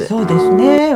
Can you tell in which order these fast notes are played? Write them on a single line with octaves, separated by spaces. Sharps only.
F#2 A2 D3